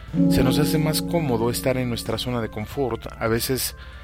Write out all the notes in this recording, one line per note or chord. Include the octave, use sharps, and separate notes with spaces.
D#3 F3 C#4